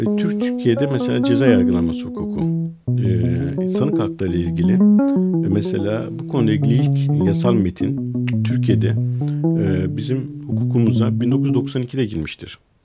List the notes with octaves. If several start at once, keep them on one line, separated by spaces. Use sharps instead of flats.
G#3
B3
C#4
B3
C#4
B3
G#3
E3
B2
A2
B2
C#3
F#3
G#3
E3
E3
E3
F#3
G#3
C#4
F#3
E3
E3
F#3
E3
D3
C#3
D3
C#3
D3
F#3
E3
F#3
C#3
B2
B2
A2
B2
B2
A2
B2
D3
E3
D3
A2
B2
B2
A2
B2
C#3
C#3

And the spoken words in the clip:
Türkiye'de mesela ceza yargılaması hukuku e, sanık hakları ile ilgili e, mesela bu konuyla ilgili ilk yasal metin Türkiye'de e, bizim hukukumuza 1992'de girmiştir.